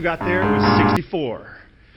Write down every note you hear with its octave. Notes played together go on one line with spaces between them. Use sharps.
G2
G#2
G2 A#2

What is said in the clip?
got there, it was 64.